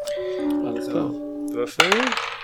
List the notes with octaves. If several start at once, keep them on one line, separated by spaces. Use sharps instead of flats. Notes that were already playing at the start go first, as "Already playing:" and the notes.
Already playing: D5
F#4 C#5
D4
F#4 C#5
D4
G#4 D5
D4